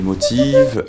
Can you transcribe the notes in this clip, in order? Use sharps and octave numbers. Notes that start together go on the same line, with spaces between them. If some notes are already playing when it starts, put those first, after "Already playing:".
D5
D5
C5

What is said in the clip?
motive